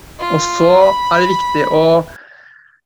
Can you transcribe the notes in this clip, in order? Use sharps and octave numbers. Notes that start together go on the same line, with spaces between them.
F4
B5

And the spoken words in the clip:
Og så er det viktig å